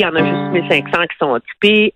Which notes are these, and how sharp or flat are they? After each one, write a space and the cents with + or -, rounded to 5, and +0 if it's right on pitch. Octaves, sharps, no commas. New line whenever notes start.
D3 -45 G3 +0 D5 +0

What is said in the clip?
y en a juste 1500 qui sont occupés.